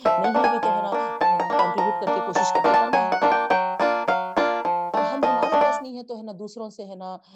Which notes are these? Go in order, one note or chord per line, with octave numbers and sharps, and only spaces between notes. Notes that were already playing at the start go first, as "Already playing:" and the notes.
F3 E5
F#5
A#3 D4
G#5
F3
A#3 D4
F3 A5
A#5
A#3 D4
B5
F3 A#5
A#3 D4
F#3 A5
A#5
A#3 D4 F4
A5
F#3 G#5
F#5
A#3 D4 F4
G5
F#3 G5
A#3 D4 F4
F#3 F5
A#3 D4 F4
F3
A3 D4
F3 D#5
D#5
A3 D4
D5